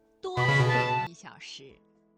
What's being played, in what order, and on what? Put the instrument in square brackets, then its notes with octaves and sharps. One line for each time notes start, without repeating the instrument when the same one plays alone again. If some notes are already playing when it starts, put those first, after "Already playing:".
[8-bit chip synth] B2 [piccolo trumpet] B5
[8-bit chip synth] C#3
B2
[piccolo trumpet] A5